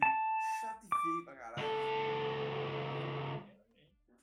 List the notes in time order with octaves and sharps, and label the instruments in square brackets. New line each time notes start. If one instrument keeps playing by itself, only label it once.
[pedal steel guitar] A5
D6
[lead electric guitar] C#2 A4